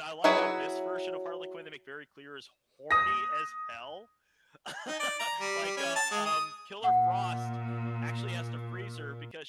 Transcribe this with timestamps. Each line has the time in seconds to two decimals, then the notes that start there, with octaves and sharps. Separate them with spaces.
0.24 F#3 E4 G#4 B4 E5
2.91 D#6 A#6
4.88 D#4
5.00 D5
5.19 A#5
5.40 G3
5.63 G3
5.77 C#4
5.96 A5
6.11 G#3
6.26 D#6
6.84 A#2 F#5